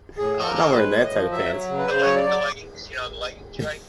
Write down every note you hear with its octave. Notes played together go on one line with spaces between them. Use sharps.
A2 G#4
F3 A4
A#4
A2
G#3 B4
A2
D#5
F3
F#3 E5
F#3
C#3
B4
C#3 C5
F#3 C#5
D5
F#3